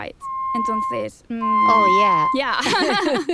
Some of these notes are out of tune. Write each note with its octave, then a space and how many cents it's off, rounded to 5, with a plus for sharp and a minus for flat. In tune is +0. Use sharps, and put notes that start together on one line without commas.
C6 +25
C6 +0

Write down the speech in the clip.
Entonces. Mm, oh, yeah. Yeah.